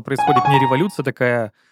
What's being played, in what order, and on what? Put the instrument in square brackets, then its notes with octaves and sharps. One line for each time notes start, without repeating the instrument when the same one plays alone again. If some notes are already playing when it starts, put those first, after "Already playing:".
[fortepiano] G#5
F#5
C#6
G#5
A#5